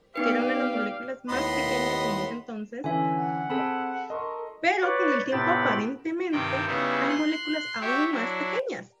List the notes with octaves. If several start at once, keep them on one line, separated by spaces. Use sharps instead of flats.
B3 D#4 G4 B4 D5 F5
D#2 A2 B3 D#5 C6
D3 E3 C#4 E5 G#5
F#5
C4 G#4 A4 A5 B5
A#4 D#5 C6 C#6
B4 C#5 D5
A2 C3 B3 G5 B5 A6
G2 C3 D#3 G5
C#3 G3 B3 D#4 E4 G#4
C6 F#6
F#4 G4 C#5 E5 G5
F#3 D4 E4